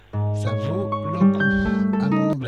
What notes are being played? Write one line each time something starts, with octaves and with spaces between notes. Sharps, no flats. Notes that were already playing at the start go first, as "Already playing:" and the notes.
G#2
C#5
C#6
G3
G6
A3
A4
D#4